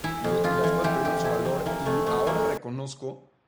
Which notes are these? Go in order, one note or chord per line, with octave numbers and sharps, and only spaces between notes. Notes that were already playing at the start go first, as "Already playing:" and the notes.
E3 E4
F2
F2 F4
E3
E3 G4
F2 G4
F2 E4
E3 C4
E3 A#3
F2 A3
F2 A3
E3 A#3